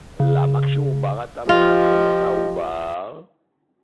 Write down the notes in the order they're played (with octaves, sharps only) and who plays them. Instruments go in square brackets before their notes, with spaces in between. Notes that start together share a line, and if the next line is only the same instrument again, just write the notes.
[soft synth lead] C#3
[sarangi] F3 [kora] F4 [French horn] G4 [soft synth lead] D#5